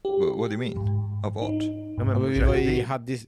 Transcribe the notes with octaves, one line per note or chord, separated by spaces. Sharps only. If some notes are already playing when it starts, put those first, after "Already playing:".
G4
G#2
D#4
G#2
A#1
F#4